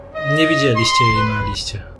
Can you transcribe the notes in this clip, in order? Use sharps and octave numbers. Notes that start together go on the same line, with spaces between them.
D#5
C6
B4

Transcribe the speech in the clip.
Nie widzieliście jej na liście.